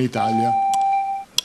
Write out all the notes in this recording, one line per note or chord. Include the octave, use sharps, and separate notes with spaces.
G5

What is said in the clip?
Italia.